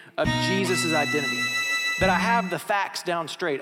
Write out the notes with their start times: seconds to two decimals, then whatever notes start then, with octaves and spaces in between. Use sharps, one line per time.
0.25 B2 D#4 A#6
0.67 E6 B6
2.01 F#3